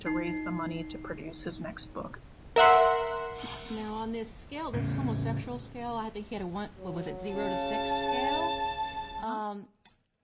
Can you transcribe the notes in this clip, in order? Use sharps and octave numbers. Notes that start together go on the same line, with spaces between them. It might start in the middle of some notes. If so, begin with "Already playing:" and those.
D#4 C7
A#4 E5 F#5 C6
A2 C#3
F#3
C#3 A5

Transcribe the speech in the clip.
to raise the money to produce his next book. Now, on this scale, this homosexual scale, I think he had a one. What was it, zero to six scale? Um,